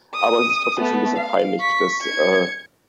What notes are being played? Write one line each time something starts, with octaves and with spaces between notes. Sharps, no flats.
D#6
A3 B3
F5
C#6 B6
G#6 C#7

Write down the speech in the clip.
Aber es ist trotzdem schon ein bisschen peinlich, dass äh,